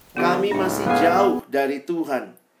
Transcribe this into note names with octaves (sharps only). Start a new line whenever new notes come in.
D3 F3 B3 F4 G4
C#2 A2 D4 D#4
B3 G#4 F5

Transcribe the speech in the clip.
kami masih jauh dari Tuhan.